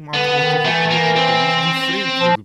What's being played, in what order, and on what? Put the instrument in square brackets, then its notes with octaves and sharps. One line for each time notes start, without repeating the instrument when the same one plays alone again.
[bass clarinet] D3 [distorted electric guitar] B3
[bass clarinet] D3
D#3
[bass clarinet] E3 [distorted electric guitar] A3
[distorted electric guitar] A#3
C4
[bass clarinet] F3